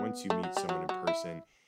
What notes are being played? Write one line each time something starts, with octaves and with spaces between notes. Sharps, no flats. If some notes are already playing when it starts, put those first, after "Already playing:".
Already playing: B3
A3
F#3
G3
F#3
F#3
E4